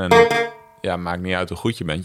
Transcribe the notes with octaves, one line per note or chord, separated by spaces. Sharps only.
A#3
A#3